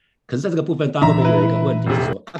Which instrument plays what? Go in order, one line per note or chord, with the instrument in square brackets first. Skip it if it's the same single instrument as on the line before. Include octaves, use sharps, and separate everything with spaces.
[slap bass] A#2 E3 D4 [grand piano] E5 A#5
[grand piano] E4 B4
F1 C3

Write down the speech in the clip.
可是，在这个部分，大家会不会有一个问题是说啊？